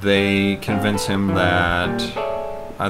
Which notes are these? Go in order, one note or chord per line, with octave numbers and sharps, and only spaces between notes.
G3
G#2 C4 F5
A4 B4
G2 E3
A#2 G3
G#4 A4 C#5 D5 E5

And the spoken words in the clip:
they convince him that I